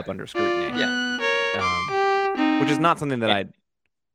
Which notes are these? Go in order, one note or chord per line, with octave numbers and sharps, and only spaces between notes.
F4 D5
B3 F#6
A#4 C#5
C6 D6
G4
C4 D#4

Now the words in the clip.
up under scrutiny. Yeah. Um, which is not something that I,